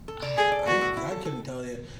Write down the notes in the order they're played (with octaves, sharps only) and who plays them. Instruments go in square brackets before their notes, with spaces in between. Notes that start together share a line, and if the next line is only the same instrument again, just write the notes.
[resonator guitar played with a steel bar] A4
D5
[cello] G#4 [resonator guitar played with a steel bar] A4
[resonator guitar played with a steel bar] D5
[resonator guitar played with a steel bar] B3 [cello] F#4
[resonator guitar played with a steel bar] A2
E4
A4
A4